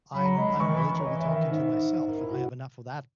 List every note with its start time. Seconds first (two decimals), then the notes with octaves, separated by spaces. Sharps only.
0.14 F#3 B5
0.25 A#5
0.37 G#3 B5
0.48 B5
0.60 E3 C#6
0.67 D#3
0.75 E3 B5
0.90 A#5
1.00 C#5
1.05 E3 D#5
1.20 E5
1.28 D#3
1.36 E5
1.51 G#2
2.08 A#4
2.19 E4
2.31 F#4